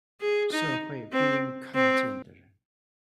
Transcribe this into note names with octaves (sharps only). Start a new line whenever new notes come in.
G#4
D#4
C4
C4